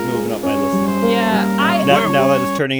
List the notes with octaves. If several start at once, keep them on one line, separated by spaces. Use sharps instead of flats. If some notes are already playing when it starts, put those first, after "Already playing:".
Already playing: G#3 C#4 F4 A#4
G#4
C#4 C#5
G3
C5
A#3
G3 A#4
C#4
C#5
G3
C#4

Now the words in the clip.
moving up my list now. Yeah, Yeah, I Now, Where- now that it's turning